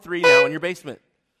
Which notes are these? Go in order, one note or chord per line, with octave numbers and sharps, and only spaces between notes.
B4